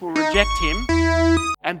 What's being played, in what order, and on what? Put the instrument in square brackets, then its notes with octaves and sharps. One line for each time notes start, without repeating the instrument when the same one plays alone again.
[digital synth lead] D#4
[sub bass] G#1 [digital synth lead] C#6
[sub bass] F#1
[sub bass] E2 [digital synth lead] E4
[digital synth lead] D#6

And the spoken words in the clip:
will reject him, and